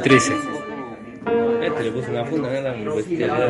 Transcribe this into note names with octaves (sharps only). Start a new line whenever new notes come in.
D5
A#3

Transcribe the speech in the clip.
13. Este le puse una funda,